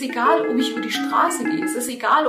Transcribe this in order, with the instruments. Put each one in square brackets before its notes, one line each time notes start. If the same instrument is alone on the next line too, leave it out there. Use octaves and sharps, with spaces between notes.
[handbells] E4
A4
D#4
D#4
D#4
C#4
C#4
E4
D#4
D#4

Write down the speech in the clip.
egal, ob ich über die Straße gehe. Es ist egal,